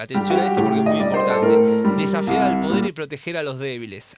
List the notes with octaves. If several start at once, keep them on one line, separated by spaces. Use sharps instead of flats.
G3 G4
F#4
G4
A2 G4
D#5
G3 D5
C5
A4
A2 A#4
G3
C2
A#2 G3